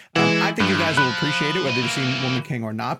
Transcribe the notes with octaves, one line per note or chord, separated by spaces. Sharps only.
E3 G#3 E4
G2 G#3 A3
F3 B5 F#6
G2 D#5
E3 A#3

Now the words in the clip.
Um, I think you guys will appreciate it, whether you've seen Woman King or not,